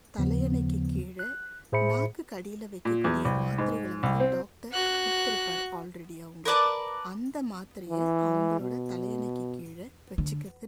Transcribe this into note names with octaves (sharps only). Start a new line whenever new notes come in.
D#2 C#3 F3 B3
F#6
A2 G#4 C5 E5 B5 C#7
A#2
E2
C2
G#2
C2
C4
F#4 F#6
A#4 B4 D5 A5
E3
B2
D3